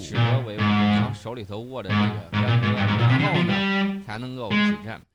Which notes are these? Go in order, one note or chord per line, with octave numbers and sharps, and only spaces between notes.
A#2
G#2
G#2
G#2
A#2
G#2
G2
G#2
A#2
C3
D3
F3
G3
G#3